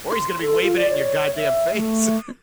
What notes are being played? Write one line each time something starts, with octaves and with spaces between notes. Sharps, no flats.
C6
A4
F4
D5
C#5
E5
A3